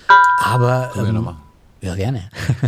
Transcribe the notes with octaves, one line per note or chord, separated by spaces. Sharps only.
B5 F6 G6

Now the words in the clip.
Aber Können wir ähm, noch machen. Ja, gerne.